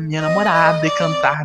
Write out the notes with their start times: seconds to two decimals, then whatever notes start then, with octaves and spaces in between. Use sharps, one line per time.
0.20 D#5
0.53 D#5
0.87 D5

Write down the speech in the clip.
minha namorada e cantar